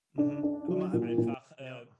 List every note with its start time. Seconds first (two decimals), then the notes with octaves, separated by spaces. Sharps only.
0.18 D4
0.43 D4
0.68 F#3
0.93 A#2
1.18 A#2